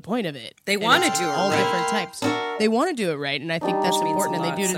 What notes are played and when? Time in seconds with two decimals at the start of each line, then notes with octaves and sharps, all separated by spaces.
0.92 A4 G5 C6 F6
1.50 A3 A#3 E4
2.22 D4 F#4 A#4 E5
3.61 G3 D4 D#4